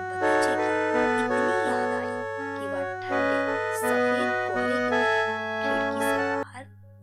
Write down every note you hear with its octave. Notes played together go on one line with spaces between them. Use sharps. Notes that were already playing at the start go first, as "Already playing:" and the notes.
Already playing: F#4
D#4 A4 C#5
A4 B4
B3 B4
F#4 A4 C#5
B3
A4
C#4
F#4
C#4 B4 D#5
A4
B3 B4 D#5
F#4
B3 D#5 F#5
A4 E5 G#5
A3
C#4
A4 E5 G#5
F#5 A5